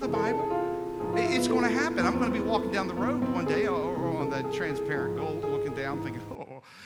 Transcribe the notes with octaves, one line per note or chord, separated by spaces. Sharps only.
F2 C3 E3 G#4
A4
A4
G#4
F4
G#2 F3 G#4
F4
E4
B3
A3
A3
E2 D3 F3 B3
C4
B3
A3
G#2 E3 B3
C4
G#4
C2 C3 E3 G#4
A4
G#4
G#4
G#2 F3 G#4
G#4
G#4
G#4
G#2 E3